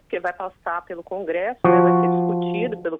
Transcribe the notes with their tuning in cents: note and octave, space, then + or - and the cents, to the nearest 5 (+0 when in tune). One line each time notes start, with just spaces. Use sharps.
F3 +0 F#4 +0